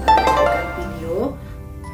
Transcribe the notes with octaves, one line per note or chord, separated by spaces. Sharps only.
A5
G5
C5
D5
F5